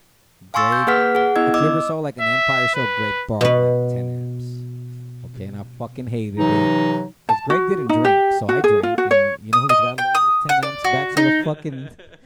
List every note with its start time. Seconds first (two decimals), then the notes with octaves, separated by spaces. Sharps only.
0.54 F5 G#5 C6 C#6 E6 A6
0.72 G6
0.87 A#3 G#4 B4 F#5 F6 B6
1.15 G#4 F#5
1.36 B3 E4 D#5 E6 G#6
1.54 D#5 D6 E6
2.21 E5
2.75 B4
3.41 B2 B4
6.38 C3 E3 F#3 D#4
7.29 A5
7.50 F#4
7.89 D#4
8.05 G4
8.49 F#4
8.64 G#4
8.83 F4
8.98 F#4
9.11 C#5
9.53 D#6
9.69 D#5
9.98 G5
10.15 D#6
10.49 F#5
10.63 D5
10.84 F#4
11.17 D#4